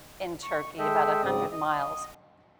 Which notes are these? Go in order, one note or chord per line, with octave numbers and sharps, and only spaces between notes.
C#6
G#3 A4 D#5 E5 G5
G#2 C#3 C4 D5 D#6
D#5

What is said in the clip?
in Turkey, about 100 miles